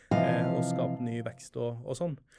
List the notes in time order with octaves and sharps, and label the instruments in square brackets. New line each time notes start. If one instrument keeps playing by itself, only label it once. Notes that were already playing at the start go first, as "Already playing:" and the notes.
[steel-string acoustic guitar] C3 E3 F3 D#5 F5